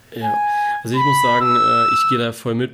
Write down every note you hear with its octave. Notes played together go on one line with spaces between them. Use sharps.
G#5
B5
E6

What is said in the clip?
Ja, also ich muss sagen, äh, ich gehe da voll mit.